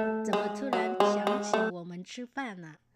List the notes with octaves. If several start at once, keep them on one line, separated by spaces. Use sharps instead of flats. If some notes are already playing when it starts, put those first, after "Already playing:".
Already playing: A3
G#3
F#3
G#3
G#3
A3